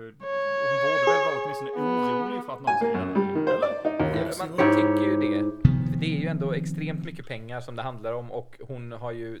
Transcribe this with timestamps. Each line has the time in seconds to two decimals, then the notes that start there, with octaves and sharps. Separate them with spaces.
0.24 C#5
1.07 G#4
1.76 B3
2.67 G#5
2.81 A#3
2.94 F#2
3.15 G3
3.35 D#3
3.47 C5
3.62 D5
3.85 D#4
4.00 D#2
4.13 A2
4.58 G#2 E4 G4 C#5
5.65 C3 D#3 F3 B3